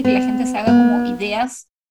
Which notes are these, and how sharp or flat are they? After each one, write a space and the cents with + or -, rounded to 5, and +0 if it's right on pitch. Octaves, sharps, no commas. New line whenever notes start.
B3 +45
B3 -45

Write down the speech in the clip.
y que la gente se haga como ideas